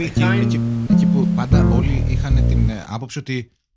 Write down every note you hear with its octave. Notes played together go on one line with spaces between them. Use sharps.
A#2
F3 G#3
C2 A2 F3
D#1
A#1